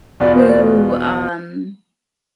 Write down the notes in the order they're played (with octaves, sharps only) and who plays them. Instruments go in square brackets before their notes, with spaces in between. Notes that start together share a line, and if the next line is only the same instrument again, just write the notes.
[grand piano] E2 B2 B3 F4 B4 [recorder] D5
[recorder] C5
D5